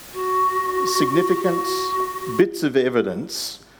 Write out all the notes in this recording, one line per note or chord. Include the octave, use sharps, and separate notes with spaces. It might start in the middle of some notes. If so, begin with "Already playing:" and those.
F#4
G4
F#4